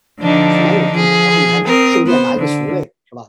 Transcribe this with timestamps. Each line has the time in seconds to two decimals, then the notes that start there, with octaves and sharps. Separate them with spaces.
0.20 D3 F3 D4 D#4
0.92 F3 G#4
1.64 C4 A#4 D#6
2.05 B3 C5
2.39 D3